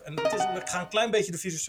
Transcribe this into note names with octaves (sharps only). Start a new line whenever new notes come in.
A#4
D#5
A5
F#5